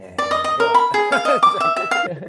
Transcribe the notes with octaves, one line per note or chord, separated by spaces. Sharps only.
D5
D#5
D#5
A#4
B5
G#4
F5
D#5
D6
E5
E5
F5